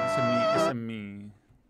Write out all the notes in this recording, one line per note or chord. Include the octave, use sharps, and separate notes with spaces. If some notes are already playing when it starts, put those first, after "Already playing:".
Already playing: G1 G2 F3 E5
E3 G3